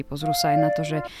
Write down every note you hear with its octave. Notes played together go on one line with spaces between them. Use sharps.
F5
D5
F4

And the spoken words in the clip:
Pozrú sa aj na to, že